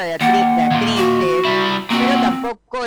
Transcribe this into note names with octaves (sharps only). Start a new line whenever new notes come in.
D#2 F#5
D#2 A#2
F#4
G3 E4
A#2 C4 F#4